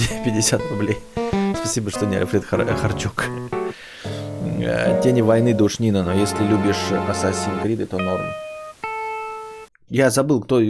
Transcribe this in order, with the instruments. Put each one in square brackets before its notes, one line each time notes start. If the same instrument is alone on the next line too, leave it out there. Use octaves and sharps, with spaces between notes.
[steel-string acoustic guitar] A3
B4
A#3
G3
E4
[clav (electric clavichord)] B3 C5 D#5
A#2 F3
G1 D2 C#3 F#3 E5 G#5
B2
F#3 A3 F#4 G4 A4
[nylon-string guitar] G#2 D3 A3
F#3 G#3 A#3 D#4 C#5 D5
[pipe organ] F#2 G#3 F4 A4
[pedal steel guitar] D#5
A4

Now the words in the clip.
50 рублей. Спасибо, что не Альфред Хар- Харчок. Э, Тени войны душнина, но если любишь Assassin's Creed, то норм. Я забыл, кто...